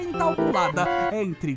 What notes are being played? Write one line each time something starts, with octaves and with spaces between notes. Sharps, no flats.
F3 G4 E6
E3 A3 E4 G4 A#4 B4
C5 C#5 B5 C6
D3
F4 C#5 F5 F#5 B5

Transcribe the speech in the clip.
entabulada entre